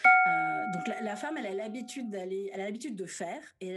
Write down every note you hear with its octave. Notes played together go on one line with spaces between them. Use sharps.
F#5 F6 C#7